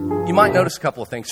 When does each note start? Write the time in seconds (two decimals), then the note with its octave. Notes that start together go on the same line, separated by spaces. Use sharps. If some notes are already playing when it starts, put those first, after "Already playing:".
Already playing: G2 F3
0.11 G#4
0.41 C2 B2 G4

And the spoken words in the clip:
you might notice a couple of things.